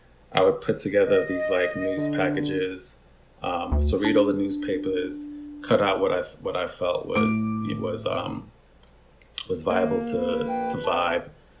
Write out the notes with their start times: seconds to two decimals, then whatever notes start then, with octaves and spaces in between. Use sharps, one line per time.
1.05 D#5
1.97 D3
3.72 D2
4.04 D4
7.15 A2 D6 D7
9.70 A#3
10.14 A#1 B4
10.48 G5
10.84 A5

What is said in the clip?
I would put together these like news packages. Um, so read all the newspapers, cut out what I what I felt was was um, was viable to to vibe.